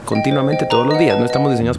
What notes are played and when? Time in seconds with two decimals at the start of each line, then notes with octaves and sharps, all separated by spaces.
0.12 D#5 G5
0.31 C5
0.51 D#5 G5
0.70 B4 A#5
0.91 D#5 F#5
1.10 B4 A5
1.30 D#5 F#5